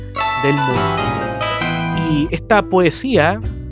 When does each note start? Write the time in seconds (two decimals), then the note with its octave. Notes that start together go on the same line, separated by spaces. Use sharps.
0.16 C#5 E5 A5
0.57 B4 A5
0.75 E3 F#3 C4 C#4 E4
0.98 C2 A#2 D3 C#4 G#4 D#5
1.41 E4 D#5
1.61 E3 B3 B4 C5 G5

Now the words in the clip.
del mundo. Y esta poesía